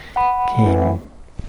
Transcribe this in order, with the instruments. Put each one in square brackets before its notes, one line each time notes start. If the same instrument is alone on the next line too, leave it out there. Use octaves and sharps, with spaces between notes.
[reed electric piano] F#5 B5
[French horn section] F2 A2 E3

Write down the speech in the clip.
Que